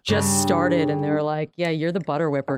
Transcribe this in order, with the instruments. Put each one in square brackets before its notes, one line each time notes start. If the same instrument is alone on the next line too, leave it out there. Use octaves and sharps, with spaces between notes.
[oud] G2 C#3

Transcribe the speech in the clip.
just started, and they're like, "Yeah, you're the butter whipper.